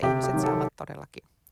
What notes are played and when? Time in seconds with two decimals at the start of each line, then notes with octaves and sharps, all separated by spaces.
0.02 C3 G4
0.23 G4
0.33 D#3 F#3
0.44 A4